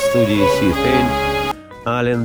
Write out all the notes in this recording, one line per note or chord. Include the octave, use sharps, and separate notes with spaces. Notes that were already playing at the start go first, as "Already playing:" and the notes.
Already playing: C#5
C#2 C#3 G#3 C#4 B4
G#4
G#4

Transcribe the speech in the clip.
студии Си Тейнт Ален